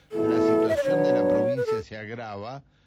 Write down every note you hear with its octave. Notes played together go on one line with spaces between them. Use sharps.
E2 B2 A3 E4 A4
E5
D5
B2 F#3 B3 D4 C#5
B4
A4